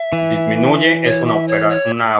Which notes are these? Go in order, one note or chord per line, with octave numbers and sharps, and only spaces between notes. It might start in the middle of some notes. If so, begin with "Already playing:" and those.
Already playing: E5
E3
C#5
E5
C#5
C#5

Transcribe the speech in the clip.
disminuye. Es una, una